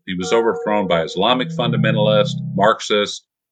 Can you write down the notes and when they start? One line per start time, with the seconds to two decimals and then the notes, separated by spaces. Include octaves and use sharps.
0.21 A#4 F#5 D6 F6
0.61 B4
1.28 E3
1.58 C3 D#3 E3 G3